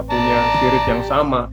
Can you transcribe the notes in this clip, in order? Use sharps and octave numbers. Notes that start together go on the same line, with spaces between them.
D5 A5 A#5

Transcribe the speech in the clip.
punya spirit yang sama.